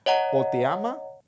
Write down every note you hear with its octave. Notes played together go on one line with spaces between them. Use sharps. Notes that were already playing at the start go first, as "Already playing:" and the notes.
C#5 D#5 F#5 A#5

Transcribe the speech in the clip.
O te ama